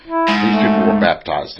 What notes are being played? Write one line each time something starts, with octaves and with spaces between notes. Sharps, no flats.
E4
G#2
A3